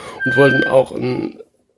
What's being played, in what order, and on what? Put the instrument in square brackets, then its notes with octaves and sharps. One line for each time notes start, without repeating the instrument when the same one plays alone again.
[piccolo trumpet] G6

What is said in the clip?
und wollten auch einen